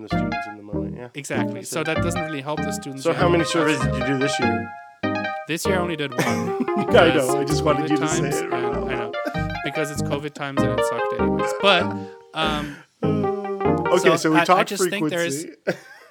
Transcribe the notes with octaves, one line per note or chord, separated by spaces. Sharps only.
A#1 G#2 F3 A#3 D#4 D5 F5
F5 G#5
D#2 D#3 G3
A#2 G#3 D4
G5
A#1 G#2 F3 C4 D5 F5
D#5 G5
F2 D3 G#3 D#5 G5
F2 D3 G#3 D#4 D5 F5
C5 D#5
C5
A#4 D5
D5
D2 D3 G#3 C5 D#5
D#5 G5
D#5 G5
G5
G2 F3 A#3 F5 G#5
G#2 G3 C4 D#4 D#5 G5
G#5
D#5 G5
F2 D#3 G#3 D#4 A#4 D5
D#5
D5
G#2 F3 A#3 G#4 C5
G4
F4 G#4
G#4
A#1 G#2 G3 D4 G4
G4
F4 G#4
D#2 D3 F3 G4
G4
G4
C2 C3 D#3 F4
G4
F4 G#4
G#4
A#1 A#2 G#3 D4 G4
F4 G#4
D5 F5
G1 F2 D#3 D#5 G5
G5
F5 G#5
D#5 G5
G#1 G#2 D#3
C2 A#2 G#3 C4 D#4 C5 D#5
A#4 D5
G#4 C5
D#2 D3 G3 C4 D#4 G4 A#4
G#4 C5
A#4
G#4
G#2 G3 D4 G4 A#4
A#1 A#2 F3 G#3 D4
G2 D#3 G#3 C4
G4
G4
G4
F2 D#3 A#3 D4 F4 G#4
G4 A#4